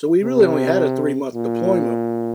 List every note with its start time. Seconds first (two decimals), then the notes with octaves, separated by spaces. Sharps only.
0.24 C3
1.35 A#2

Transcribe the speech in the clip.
So we really only had a three month deployment